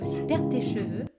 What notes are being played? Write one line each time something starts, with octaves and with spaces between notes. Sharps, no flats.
C#2 C#3 E3 G#3
C#2 C#3 E3 G#3
A#1 G#2 E3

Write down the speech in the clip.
aussi perdre tes cheveux.